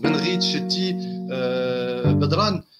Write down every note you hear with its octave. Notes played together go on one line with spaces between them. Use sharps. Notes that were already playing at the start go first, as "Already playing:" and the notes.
F#3 A#3 E4 F6
G2 D3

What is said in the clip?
Benrit, Chetty, euh, Bedran.